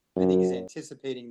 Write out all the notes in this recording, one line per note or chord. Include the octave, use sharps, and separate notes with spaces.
F#2